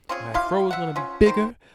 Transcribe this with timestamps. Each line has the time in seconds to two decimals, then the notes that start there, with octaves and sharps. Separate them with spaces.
0.09 C4 C#4 F4 G#4
0.34 E4 F4 G4 F5
0.70 E5 F#5
0.96 C#4 F4
1.26 D#3 C5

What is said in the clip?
My fro is to be bigger.